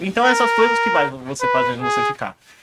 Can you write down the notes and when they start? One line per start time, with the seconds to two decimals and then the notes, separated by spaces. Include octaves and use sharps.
0.21 A#4
1.41 B4
1.82 G#4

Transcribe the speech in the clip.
Então essas coisas que vai você fazendo você ficar.